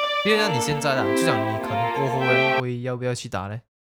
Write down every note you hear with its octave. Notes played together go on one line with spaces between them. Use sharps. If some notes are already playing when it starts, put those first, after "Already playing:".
Already playing: D5
A#3 D4 A4
C4 E4 G4
A#3 F4 A4
A3 C4 G4 E5 G5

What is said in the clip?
因为像你现在啊，就讲你可能过后哎，会要不要去打嘞？